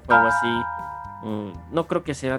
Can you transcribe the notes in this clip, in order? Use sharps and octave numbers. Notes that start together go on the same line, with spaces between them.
F5 G#5 A#5 B5 F6 G6